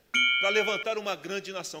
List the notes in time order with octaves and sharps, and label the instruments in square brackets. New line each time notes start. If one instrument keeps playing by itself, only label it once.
[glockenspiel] F6 C#7 D7 F#7 G7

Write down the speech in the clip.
para levantar uma grande nação.